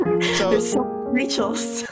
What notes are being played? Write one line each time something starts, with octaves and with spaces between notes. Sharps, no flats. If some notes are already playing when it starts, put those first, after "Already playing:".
F3 G#4
A#4
A#3
G#4
G#3 G4
C#4
A#3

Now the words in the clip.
So There's so many Rachel's.